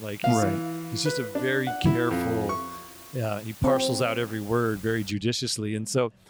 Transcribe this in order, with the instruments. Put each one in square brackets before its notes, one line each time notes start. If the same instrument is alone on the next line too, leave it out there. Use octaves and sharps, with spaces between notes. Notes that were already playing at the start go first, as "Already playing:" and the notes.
[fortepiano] F5
E3
B4
D4
F#5
E4
F2
C#6
[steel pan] C4